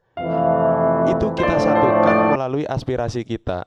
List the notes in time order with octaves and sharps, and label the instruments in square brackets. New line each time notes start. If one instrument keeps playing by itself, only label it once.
[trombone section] F2 C3 E3 A3 [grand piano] F5
[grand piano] C5
[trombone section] A2 F3 A3 D4 [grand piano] D5
[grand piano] C5
D5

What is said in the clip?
Itu kita satukan melalui aspirasi kita.